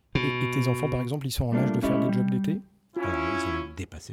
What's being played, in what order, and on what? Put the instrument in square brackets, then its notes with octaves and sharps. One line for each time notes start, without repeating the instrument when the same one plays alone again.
[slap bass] B2
[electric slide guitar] G3 A3 A#3 D4 F4
G#3 A3 C#4 E4 G4 D#5
G3
[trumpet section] C#4 E4 [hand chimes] F4